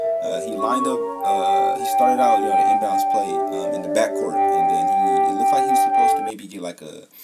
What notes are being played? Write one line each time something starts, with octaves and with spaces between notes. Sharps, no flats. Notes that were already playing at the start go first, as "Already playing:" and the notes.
Already playing: A#4 E5
C#5
G4
C#4 C#6
A#4
A#5
C#5
G5
G4
D4
C#5
D4
G4
D4
C#5
D4
G4
D4 E5
C#5 D5
D4 D5
G4 E5
D4 G5
C#5
D4
G4
D4
C#5
D4
A4